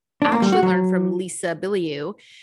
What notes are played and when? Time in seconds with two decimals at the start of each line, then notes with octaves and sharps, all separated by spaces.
0.22 D4
0.32 A#3
0.42 G3
0.52 F#4
0.63 F#3